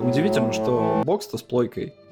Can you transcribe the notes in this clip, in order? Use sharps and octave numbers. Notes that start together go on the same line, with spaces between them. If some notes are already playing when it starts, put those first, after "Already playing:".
Already playing: A2 F#3
A3
F#3
A3
A2 E3